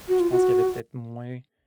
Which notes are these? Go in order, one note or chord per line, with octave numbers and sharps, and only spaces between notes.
F#4
F4
F#4